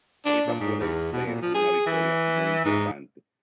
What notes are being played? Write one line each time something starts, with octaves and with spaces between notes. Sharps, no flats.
D4
A#2
G#2
E2
B2
A#2
F3
G#4
E3
G#2